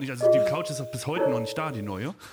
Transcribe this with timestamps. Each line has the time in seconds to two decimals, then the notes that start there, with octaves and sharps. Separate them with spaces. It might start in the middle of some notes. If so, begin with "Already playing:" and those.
0.21 F4 G#4 D#5
1.16 D#4 E4 A4 A#4 C#5 D5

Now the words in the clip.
nicht, also die Couch ist auch bis heute noch nicht da, die neue.